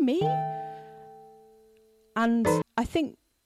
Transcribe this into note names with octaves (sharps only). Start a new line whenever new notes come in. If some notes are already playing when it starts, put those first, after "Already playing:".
D#3 A3 G5
E3 D#4 A4 B4 C5 D5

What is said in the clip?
Me? And I think